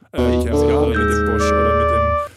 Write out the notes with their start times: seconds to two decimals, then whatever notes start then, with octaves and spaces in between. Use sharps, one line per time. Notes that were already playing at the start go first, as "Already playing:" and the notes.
0.18 D#2 B2
0.52 D3
0.95 G#2 G#4 E6 G6
1.41 D5